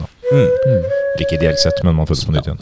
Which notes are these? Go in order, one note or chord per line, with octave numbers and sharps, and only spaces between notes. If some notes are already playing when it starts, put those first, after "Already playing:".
B4
C5
C5
C#5
C#5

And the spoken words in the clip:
da. Mm. Eller Ikke ideelt sett, men man fødes på nytt Ja, igjen.